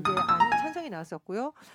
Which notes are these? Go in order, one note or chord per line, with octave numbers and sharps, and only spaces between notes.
D#6
D#6
E6
A#5
G#5